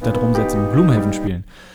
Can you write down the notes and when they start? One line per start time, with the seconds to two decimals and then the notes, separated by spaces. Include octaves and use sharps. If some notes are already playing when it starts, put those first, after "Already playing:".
Already playing: A#2 B3 D#4
0.14 B3
0.35 D#4 G4
0.56 D#4
0.77 D#4
0.97 G3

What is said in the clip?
da drum setzen und Gloomhaven spielen.